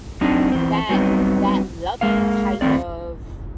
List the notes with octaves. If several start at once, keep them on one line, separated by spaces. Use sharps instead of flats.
F#3 C4 D4 D#4
E2 C4
F#3 G3 B3 C4 D#4
G#3 A#3 F5
D#3 E3 A3 C4 D5